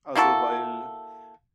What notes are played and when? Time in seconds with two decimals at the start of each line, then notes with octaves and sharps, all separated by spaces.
0.15 A#3 E4 F#4 A4